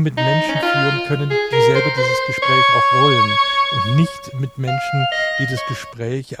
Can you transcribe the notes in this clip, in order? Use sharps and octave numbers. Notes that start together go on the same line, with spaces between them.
D#4
C#4
D#4
F4
G#4
A#4
C5
C5
C#5
F5
F5
D#5
C#5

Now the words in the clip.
mit Menschen führen können, die selber dieses Gespräch auch wollen und nicht mit Menschen, die das Gespräch